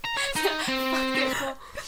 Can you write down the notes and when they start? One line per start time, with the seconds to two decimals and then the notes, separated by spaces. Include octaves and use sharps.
0.04 A#5
0.17 C#5
0.36 D#4
0.68 C4
1.15 C4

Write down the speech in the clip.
fakt jako,